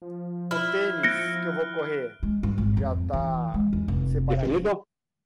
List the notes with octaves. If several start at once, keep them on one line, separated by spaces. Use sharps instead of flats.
F3
E4 F6
F#6 A#6 C#7 D7 G7
G#3
G2
G#1
F2
E3
G#3
E2
F1
D4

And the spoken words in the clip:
O tênis que eu vou correr já tá separado. Definido?